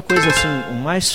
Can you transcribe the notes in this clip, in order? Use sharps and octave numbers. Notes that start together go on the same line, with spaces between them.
C5
A4
G#5
C5
F5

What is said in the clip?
a coisa assim o mais